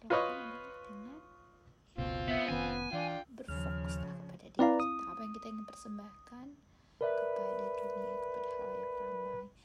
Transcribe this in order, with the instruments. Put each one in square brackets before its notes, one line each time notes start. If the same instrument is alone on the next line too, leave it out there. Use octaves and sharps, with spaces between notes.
[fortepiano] F4 B4 C#5 D#5
[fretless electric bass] F#1 C#2 B2 [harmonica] C4 F4
[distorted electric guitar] B3 [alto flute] E5
[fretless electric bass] F1 D#3 C#4 [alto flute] B3 [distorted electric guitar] G#5
[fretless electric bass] E3 [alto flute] D4 [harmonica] F4 G5
[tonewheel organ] D#2 F6 [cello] C#3 F3
[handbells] C4 E4 F5 [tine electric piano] B4 D5 A#5
[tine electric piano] D#6
[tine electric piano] A#4 D5 E5 [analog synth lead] B4